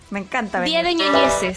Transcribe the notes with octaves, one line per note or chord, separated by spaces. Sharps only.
G3
B4 E5 G#5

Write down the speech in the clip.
Me encanta venir. Día de ñoñeces.